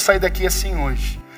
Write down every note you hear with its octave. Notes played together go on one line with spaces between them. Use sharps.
G1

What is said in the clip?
sair daqui assim hoje,